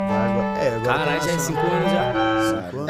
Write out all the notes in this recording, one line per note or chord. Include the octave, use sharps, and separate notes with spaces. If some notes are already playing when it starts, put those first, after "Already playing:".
Already playing: G3
A4
A4
E3 B4
E3
D#3 A4
E3
G3 G5
B2
A2 G5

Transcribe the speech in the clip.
Vai agora. É, agora Caralho, tá já é nacional. 5 anos já? Cinco anos.